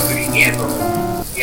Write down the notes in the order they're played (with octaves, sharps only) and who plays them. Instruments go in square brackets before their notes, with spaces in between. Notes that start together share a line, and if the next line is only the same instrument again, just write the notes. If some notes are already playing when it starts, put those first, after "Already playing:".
Already playing: [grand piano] B1 B2 D4
B1
B2
B2
B1
A1 F4
F#3